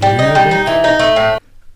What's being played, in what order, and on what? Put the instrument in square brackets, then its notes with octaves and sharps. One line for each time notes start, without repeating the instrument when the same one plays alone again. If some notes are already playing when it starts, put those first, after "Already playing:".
[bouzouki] G3
D#4
G3
D#4
E3
D#4
A3
A2